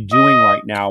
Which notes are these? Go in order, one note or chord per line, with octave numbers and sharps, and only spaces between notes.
D#5